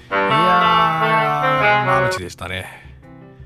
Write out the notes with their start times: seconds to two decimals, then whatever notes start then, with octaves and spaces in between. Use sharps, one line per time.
0.12 G2
0.29 A3
0.60 A3
0.98 A3
1.41 C4
1.61 G#3
1.84 F#3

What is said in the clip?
いやー、マルチでしたね。